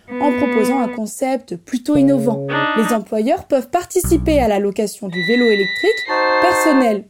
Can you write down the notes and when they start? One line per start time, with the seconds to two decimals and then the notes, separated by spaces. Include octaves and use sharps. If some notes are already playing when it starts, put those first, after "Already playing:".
0.12 B3
1.95 C#3
2.49 D4 D#4
4.04 B1
5.14 A#6 B6
6.09 D#4 F#4 C5 A5 C7